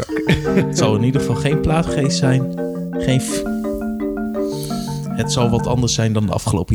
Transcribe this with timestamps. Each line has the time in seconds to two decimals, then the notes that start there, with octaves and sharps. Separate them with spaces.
0.09 D#4 A4
0.27 D3
0.45 G3 C4 G4 A#4
0.62 D3
0.80 G3 C4 G4 A#4
0.98 D3
1.15 G3 C4 G4 A#4
1.33 D3
1.51 G3 C4 G4 A#4
1.69 F3
1.86 C4 F4 A#4 D5
2.04 F3
2.22 C4 F4 A#4 D5
2.40 F3
2.58 C4 F4 A#4 D5
2.75 F3
2.93 C4 F4 A#4 D5
3.10 A3
3.28 D4 G4 D5
3.46 A3
3.64 D4 G4 D5
3.82 A3
4.00 D4 G4 D5
4.17 A3
4.34 D4 G4 D5
4.52 D3
4.70 G3 A#3
4.88 D3
5.06 G3 A#3
5.24 D3
5.41 G3 A#3
5.59 D3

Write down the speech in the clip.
ook. Het zal in ieder geval geen plaatgeest zijn. Geen het zal wat anders zijn dan de afgelopen